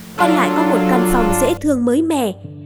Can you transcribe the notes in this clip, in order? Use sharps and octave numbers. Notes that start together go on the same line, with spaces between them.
F#3 D4 F4 A4